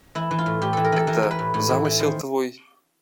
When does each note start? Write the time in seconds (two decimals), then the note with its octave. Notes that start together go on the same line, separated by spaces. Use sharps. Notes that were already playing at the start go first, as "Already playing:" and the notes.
0.15 E3 E4
0.31 E3
0.38 F4
0.46 A2
0.62 A2 G4
0.73 E3 A4
0.84 A#4
0.92 E3 A4
1.07 E3 A#4
1.23 E3
1.31 B4
1.39 A2
1.54 A2
1.69 E3
1.85 E3
1.99 D#3 C5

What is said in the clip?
Это замысел Твой,